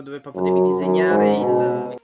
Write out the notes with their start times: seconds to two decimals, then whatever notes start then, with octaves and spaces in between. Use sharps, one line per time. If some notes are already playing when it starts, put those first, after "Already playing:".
0.35 F#2
0.80 F#2
1.09 G#2
1.40 B2